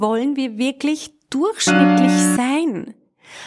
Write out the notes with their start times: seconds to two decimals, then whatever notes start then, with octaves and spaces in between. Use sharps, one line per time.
1.67 F#3 D4 F5 F#6 D#7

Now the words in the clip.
Wollen wir wirklich durchschnittlich sein?